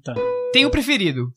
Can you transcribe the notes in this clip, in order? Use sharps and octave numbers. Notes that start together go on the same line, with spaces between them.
B4